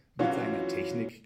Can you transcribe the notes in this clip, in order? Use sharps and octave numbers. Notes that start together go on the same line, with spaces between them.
E3 F#3 C#4 F4 F#4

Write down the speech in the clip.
mit seiner Technik